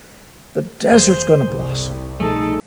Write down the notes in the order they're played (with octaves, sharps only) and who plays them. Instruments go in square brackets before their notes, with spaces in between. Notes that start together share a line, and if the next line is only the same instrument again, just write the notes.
[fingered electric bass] F1 F2 E3 [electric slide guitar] G#4 C5
[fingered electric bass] G1 [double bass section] C2
[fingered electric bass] B2 F3 G3 [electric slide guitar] A3 D#4 [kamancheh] G#4 A4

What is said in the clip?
The desert's going to blossom.